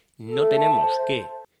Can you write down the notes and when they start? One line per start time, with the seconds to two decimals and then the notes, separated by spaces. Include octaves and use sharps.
0.24 A4
0.40 E5
0.56 A5
0.72 C5